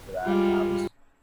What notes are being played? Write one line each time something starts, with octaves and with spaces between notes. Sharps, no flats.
G3 G#3 F4